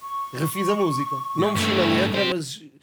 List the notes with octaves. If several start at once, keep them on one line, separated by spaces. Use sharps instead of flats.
C#6
G2 A3
G4 C5